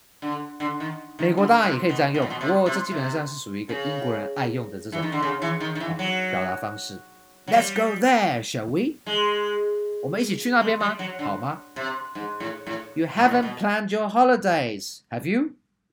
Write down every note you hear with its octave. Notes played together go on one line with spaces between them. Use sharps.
D3
D3
D#3
D#3
D3
C3
B2
B2
A#2
B2
C3
C3
C3
C#3
E3
D#3
D3
C#3
E3
D#3
D#3
E3
F#3
F#3
G3
G#3
G#3
G3
F#3
D3
C3
G#2
A2
A2
A#2
A2
A#2
B2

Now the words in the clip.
美国当然也可以这样用，不过这基本上是属于一个英国人爱用的这种啊、表达方式。Let's go there, shall we？我们一起去那边吗？好吗？You haven't planned your holidays, have you？